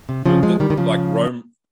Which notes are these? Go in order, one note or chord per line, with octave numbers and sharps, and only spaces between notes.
C3
C#3 F3
F3 G#3
D#3 G3
D#3
C#3 F3